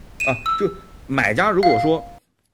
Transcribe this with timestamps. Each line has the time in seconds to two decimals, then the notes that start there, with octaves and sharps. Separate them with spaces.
0.20 D#7 E7
0.46 E6
1.63 F5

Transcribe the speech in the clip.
啊，就买家如果说